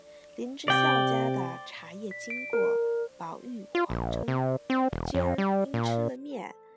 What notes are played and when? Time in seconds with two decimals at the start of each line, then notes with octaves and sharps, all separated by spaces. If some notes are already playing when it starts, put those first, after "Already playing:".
0.68 C3 D5 G5
2.11 B6
2.30 D7
2.53 A#4
3.75 F4
3.90 A#1
4.28 C3
4.70 C4
4.93 E1
5.14 F2
5.38 G3
5.74 A#2